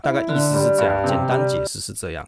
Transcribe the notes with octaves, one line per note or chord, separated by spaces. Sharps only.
E4
D3
G3
G2
C3
G3